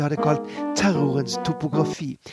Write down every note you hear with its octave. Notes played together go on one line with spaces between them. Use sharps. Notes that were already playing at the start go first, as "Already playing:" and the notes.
G#3 A#3 B3 D#4 G#4
D4
F#3 A#3 F4 A#4
B3
D#3 G#3 D4 F#4